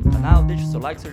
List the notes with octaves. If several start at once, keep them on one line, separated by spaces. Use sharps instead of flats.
C#3
C3
D#3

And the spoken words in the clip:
no canal, deixa o seu like, seu